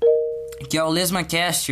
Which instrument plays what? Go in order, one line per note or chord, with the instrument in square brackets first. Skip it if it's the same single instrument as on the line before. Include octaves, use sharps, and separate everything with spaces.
[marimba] A#4 D#5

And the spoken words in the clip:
que é o LesmaCast.